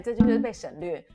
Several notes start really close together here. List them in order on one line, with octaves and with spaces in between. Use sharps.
A3 B3 C#4